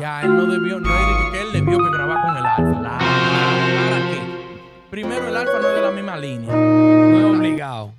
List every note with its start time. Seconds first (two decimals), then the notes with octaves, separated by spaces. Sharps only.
0.23 A3 F4 F#4 F6
0.84 G#1 F4 C#6 D#6
1.54 G1
1.67 F4
1.79 D#6
1.93 F#6
2.16 G#5
2.29 E6
2.45 A5
2.58 E2
3.01 C3 F3 F#4 A#4 C5
5.03 F2
5.17 B4
5.32 F#6
5.46 C#5
5.62 C#5
5.76 E4
6.45 A#2 D#4